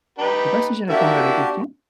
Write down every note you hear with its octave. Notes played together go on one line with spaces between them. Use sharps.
D#4 G4 B4
A#3 D4 E4 F#4 G4 E5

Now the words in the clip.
Je ne sais pas si j'ai répondu à la question.